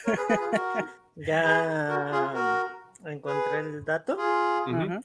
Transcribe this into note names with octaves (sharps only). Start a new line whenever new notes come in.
A#4 C#5
G#4 B4
G#4 B4
F4 G#4
F#4 A#4
G#4 B4
F#4 A#4
F4 G#4
F#4 A#4
G#4 B4
F4 G#4